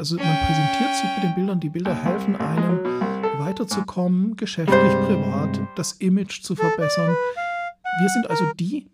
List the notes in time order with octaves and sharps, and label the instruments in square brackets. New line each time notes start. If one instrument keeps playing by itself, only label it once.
[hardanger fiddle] C#4 G5
[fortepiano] D#2
C2
A1
G#3
F#3
B2
C2
A4
G#2
[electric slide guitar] G2 C3 G#3 [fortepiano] G3 C5
[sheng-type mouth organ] A4
D5
B4
F5
F#5
A#4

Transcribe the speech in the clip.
Also man präsentiert sich mit den Bildern, die Bilder helfen einem weiterzukommen, geschäftlich, privat, das Image zu verbessern. Wir sind also die,